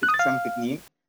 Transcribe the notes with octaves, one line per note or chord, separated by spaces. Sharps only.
F#6
D#6
A6
F5